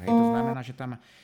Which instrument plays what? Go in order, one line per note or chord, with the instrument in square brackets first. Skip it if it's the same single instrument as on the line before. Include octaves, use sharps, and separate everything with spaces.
[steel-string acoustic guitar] A#3